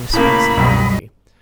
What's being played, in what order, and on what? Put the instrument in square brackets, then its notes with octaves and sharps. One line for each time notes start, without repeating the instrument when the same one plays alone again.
[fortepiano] A2 C#3 A#3 [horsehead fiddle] B5
[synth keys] C2 F#2 B2 [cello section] F#3 G3 D#5